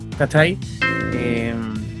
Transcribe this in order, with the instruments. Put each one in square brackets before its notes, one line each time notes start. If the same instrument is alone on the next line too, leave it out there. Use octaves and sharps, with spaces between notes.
[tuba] A1 [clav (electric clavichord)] C4 C5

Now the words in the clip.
¿cachai? Eh,